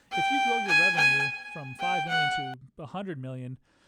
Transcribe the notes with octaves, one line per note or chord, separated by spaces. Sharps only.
G5
G#5
G#5
G5
F#5